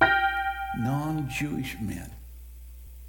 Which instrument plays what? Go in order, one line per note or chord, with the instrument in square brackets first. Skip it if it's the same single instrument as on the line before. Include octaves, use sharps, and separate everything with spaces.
[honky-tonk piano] G5 F6 G6 A#6